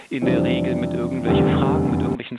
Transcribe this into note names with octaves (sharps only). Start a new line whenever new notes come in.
F2 C3 E3 G3 D4
F1 E2 D3 G3 C4